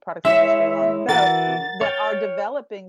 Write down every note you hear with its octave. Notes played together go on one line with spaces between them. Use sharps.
G#3 E4 C#5 E5
E3 F#4 A#4 F#5 A6
C#5 F5 G5